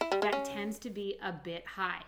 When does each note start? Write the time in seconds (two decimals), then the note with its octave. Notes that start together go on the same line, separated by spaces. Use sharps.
0.01 E4
0.12 G3
0.22 G#3
0.33 C#4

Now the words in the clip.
That tends to be a bit high.